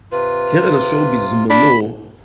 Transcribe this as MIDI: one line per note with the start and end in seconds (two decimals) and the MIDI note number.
0.12 1.44 48
0.12 1.44 65
0.12 1.25 71
1.50 1.69 62
1.50 1.75 83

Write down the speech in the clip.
קרן השור בזמנו